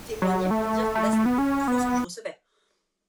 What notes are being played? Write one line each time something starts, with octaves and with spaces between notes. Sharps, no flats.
F#3
A3
A3
A3
B3
C#4
B3